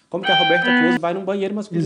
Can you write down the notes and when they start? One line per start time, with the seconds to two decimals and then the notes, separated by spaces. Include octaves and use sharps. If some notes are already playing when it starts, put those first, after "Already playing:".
0.24 G5
0.63 B3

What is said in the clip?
Como que a Roberta Close vai num banheiro masculino?